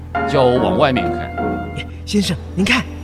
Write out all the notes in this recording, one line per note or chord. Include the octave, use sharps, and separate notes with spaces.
D#2 C#3 G#3 F5
D#5
G#2 D#3 F#3 A#3 C#5
A#2 F3 B3 F5
G#2 D#3 F#3 B3 F5